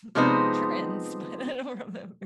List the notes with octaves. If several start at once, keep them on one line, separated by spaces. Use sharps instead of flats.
C3 F3 G#3 B3 D#4 C5